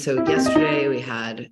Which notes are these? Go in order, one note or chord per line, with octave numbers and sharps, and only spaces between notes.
E4
G4
C4
D#5
D#4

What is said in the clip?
so yesterday we had,